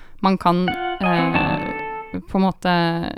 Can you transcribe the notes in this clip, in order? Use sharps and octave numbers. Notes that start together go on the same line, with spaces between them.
F4 F#5
D#5 G#5
C4 F#5
D#3 F#3 B3 D4 A5
A4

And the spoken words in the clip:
Man kan eh, på en måte